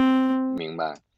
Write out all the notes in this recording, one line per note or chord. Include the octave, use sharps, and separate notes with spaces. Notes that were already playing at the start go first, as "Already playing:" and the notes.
Already playing: C4